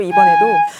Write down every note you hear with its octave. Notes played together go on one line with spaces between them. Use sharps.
G#5